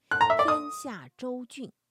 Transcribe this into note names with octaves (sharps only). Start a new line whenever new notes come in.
F#6
A#5
E5
D5
D#6